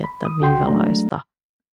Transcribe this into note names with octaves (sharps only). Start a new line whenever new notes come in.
B5
D#6
C#2 F#4 G5 C6
D#3 F#3 G#3 A3 D4 A#5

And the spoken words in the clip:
että minkälaista